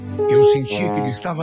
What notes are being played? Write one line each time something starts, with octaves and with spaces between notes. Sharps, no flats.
G#4
G#2